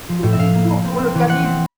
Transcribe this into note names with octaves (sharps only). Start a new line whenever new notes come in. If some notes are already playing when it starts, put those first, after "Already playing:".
F3
A2
E5
A2 F5
A#3
A#3
C4
C4
E3
C4 F#5
C4